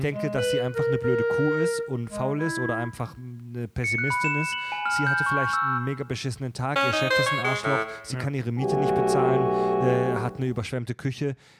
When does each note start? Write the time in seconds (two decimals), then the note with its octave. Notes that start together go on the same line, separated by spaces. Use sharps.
0.13 G#3
0.38 B4
0.75 A#4
1.04 A#4
2.11 G#3
2.38 E4
3.84 C#7
3.98 F#6
4.10 B5
4.24 E7
4.53 F#7
4.72 G#5
4.86 F6
5.07 G6
5.26 C#6
5.53 E6
6.76 C#4
6.93 D#4
7.10 C5
7.26 C#5
7.44 G#3
7.64 A2
8.58 B1 A3 F#4 G4 G#5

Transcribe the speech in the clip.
denke, dass sie einfach eine blöde Kuh ist und faul ist oder einfach eine Pessimistin ist. Sie hatte vielleicht einen mega beschissenen Tag, ihr Chef ist ein Arschloch, sie Ja. kann ihre Miete nicht bezahlen, äh, hat eine überschwemmte Küche.